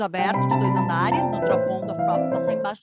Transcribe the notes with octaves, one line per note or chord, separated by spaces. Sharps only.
G3 G5
C3 B5
C3 A5
G3 B5
A5
C3
F2
A5
D4 G5
E3 E5
B4
A2 C5
A2
E3 E5
E3 F5
D5
C4 E5
E3 C5
A3 C5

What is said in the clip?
aberto de dois andares, no drop-on do Prof, passar embaixo